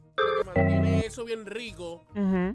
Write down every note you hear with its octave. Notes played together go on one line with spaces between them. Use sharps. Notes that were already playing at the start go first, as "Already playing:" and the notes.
G#4 A4 C5 D6
F#2 D#3 F#3 C4 E5